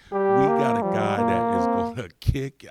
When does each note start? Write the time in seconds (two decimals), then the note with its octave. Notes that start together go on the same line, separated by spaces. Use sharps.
0.13 G3 G4
0.48 A#3
0.82 F3 G3
1.17 A#2 A#3
1.53 C4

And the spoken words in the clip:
we got a guy that is going to kick.